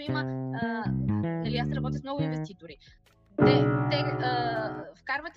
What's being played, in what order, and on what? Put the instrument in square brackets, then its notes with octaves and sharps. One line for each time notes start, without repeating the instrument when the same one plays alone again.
[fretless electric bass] C3
A#3
C2
G#2
E3
D2
D#3
[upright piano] B1 C#3 D4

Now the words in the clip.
има, а, нали, аз работя с много инвеститори. Те, те а, вкарват